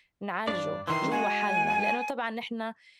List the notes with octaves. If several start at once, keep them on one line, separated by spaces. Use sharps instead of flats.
G2 D4 D5
D#3 E3 C6
G#3 F#4 G#5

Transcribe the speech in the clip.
نعالجه جوا حالنا. لأنه طبعا نحن